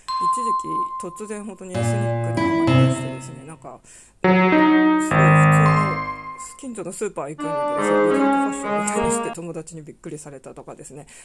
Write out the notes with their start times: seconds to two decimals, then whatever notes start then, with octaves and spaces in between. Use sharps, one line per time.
0.08 C6
1.74 A#2
2.37 E4
2.67 C3
4.24 F#3
4.52 D#4
5.11 G#1
5.66 C6
7.39 D4
7.77 G#2
8.11 C#4
8.64 G#3
8.96 A#3